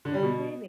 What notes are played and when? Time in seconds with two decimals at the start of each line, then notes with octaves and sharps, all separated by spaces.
0.05 D3
0.14 G3
0.23 B2